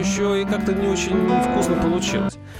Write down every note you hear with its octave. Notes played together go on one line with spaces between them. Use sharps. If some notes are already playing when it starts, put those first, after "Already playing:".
Already playing: C2 G3
G3
D2
F3
D2 A3
B3
F3 C4
E4
C2
G3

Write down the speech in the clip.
еще и как-то не очень вкусно получилось.